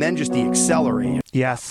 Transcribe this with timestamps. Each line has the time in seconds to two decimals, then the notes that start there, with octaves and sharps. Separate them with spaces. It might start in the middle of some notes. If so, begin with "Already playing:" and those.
Already playing: F#3 B3 F#4 C#5
0.30 F#3 B3 F#4 C#5
0.66 C#2 C#3 G#3 B3
1.05 C#3 G#3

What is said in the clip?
then just the accelerated yes.